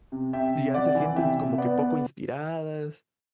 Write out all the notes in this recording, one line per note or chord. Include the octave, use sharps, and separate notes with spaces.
C3
C3 E5 G5
C3
C3 D5 F#5
E3
C3 E5 G5
C3
B3 D5 F#5
B3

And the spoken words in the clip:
Ya se sienten como que poco inspiradas.